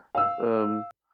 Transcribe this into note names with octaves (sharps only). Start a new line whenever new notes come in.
F5 E6